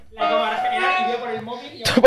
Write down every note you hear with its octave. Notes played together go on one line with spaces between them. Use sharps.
D#4 F5
F#5
F#4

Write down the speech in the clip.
La cámara general y voy a poner el móvil y